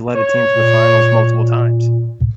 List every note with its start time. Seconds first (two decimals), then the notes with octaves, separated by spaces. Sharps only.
0.16 C#5
0.55 A#2